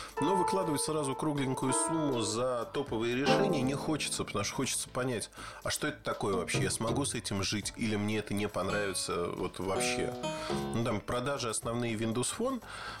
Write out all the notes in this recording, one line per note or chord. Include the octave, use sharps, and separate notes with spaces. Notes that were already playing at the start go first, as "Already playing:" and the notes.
A4 A#4 A5 B5
D#4 E4 A#4
D#3 A3 C4 G4
A#3
C2 A#2 C#3
F#2 A2 C#3 A3
C#4
B2
D#4
C#2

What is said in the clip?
но выкладывать сразу кругленькую сумму за топовые решения не хочется, потому что хочется понять, а что это такое вообще? Я смогу с этим жить или мне это не понравится вот вообще? Ну, там продажи основные Windows Phone